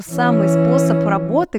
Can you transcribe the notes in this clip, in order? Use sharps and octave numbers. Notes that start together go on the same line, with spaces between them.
E3 C#4